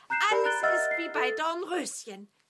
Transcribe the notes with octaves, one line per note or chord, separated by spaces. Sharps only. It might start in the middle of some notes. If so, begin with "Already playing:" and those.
A#5 F#6 G6 C7 E7
G4 A#4 D5 B5
A#5 F#6 A6 D7 G7
D#5 E5 F#5 E6 F6 A6
C7
A4 A6